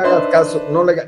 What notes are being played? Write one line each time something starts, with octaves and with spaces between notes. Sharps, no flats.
D4 D#4 B4 C5 E5 C6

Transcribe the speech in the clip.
hagas caso, no le,